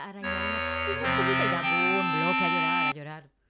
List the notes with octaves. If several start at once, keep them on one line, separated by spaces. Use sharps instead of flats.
E2 C#5
C3 F3 C4
C4 G5 A5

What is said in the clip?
a arañar una pequeña cosita y ya, en bloque a llorar, a llorar.